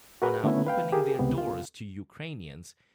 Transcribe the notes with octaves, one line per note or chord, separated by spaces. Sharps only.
F#4 G#4 A#4 B4
D3 A3 B3 C#4 E4
B4 F5 G5
G4 G#4 A#4
C#2 C3 B3
F4